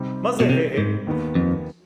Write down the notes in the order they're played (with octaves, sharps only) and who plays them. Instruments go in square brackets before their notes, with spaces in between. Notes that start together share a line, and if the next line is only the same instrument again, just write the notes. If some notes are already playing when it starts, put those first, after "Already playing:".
Already playing: [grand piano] C3 G3 C4 D#4
[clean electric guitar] B2
C3
G#2
[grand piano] D#2 D#3 B3
[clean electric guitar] F2